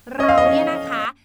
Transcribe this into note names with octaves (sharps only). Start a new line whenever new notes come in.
C#4 D#5
F5
D#5
C#4